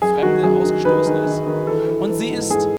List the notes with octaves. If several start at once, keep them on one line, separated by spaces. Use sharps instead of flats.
F#2 G#4
D#3 F#4
F#2 G#4
D#3
D#3 B4
D#3
D#3
D#3
E3 A4
E3
E3
G#2
G#2 G#4